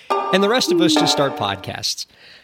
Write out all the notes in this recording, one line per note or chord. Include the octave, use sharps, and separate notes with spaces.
G4 A#5
D3 A#4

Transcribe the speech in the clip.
and the rest of us Mm. just start podcasts.